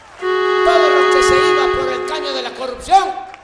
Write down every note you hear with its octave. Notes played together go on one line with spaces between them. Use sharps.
F#4 G#4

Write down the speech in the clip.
Todo lo que se iba por el caño de la corrupción